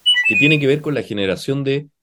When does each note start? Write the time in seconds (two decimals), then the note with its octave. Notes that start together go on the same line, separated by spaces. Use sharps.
0.06 F#7
0.16 B6
0.25 E7
0.34 D#7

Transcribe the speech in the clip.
que tiene que ver con la generación de,